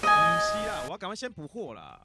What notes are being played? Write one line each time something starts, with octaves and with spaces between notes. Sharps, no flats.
D#5 G#5